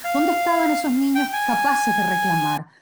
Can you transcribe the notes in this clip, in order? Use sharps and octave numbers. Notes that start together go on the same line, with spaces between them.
F5
G5
G#5